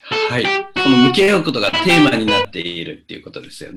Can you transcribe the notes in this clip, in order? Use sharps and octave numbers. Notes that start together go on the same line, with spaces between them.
A4
G4
F#4
E4
G4
B4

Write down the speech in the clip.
はい。その向き合うことがテーマになっているっていうことですよね。